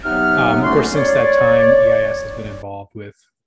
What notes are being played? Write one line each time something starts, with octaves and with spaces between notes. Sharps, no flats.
C3 F#3 B3 D#4 F#5 F6
D2 A3 A#3 C#4 C6
C#5 D5